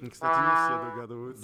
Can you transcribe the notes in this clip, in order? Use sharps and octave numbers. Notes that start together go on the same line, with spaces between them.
E3